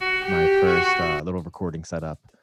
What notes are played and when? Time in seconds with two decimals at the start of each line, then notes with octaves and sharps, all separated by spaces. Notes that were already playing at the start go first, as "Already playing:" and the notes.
Already playing: F#4
0.24 G4
0.66 F#4